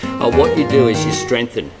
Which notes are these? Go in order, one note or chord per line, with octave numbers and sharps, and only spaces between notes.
C4
C#4
E2
A#4
F4
A#2
D#3
F#4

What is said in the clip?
uh, what you do is you strengthen